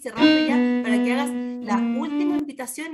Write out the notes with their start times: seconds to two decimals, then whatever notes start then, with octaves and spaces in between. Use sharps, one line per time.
0.19 D#4
0.52 B3
0.88 B3
1.65 A#3
2.09 D4